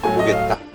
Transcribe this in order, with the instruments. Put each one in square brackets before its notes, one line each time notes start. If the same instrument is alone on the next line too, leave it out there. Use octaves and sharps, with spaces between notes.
[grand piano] A2 F#3 A3 G#5
D#5
F5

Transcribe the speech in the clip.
오겠다,